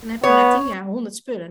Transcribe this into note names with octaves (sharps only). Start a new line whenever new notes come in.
B3 C#5